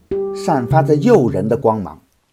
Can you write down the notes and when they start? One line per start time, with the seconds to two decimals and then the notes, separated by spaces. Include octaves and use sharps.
0.11 G4
0.71 C#3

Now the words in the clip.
散发着诱人的光芒。